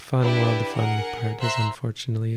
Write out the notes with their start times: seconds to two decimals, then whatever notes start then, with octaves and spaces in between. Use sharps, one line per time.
0.21 D4 E4 G4 B4 G5
0.72 G#4 A#4 F#5
1.40 C5 E5 A#5 C6 E6 F#6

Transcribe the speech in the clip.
fun, well, the fun part is unfortunately